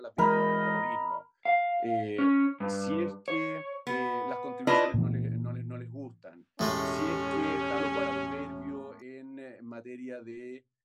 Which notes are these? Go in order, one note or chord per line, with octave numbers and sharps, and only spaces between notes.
E3 G#3 A#4 D#5 B5
F5
C#4
G2
C#5
B3
D4 E4 F4 B4 D#5
A#2 E3
E1 A2 G#3 A3 C#4 G4 E5